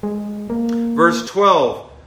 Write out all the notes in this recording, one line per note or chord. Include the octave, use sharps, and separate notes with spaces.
G#3
A#3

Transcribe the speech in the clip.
Verse 12,